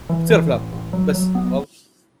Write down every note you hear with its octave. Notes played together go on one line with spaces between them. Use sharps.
E3
E3
A1
A1
F#3
F#3
B3